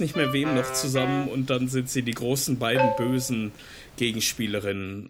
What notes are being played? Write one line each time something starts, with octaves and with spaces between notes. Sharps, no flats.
D5
C3
F#3
C5 C#5 A5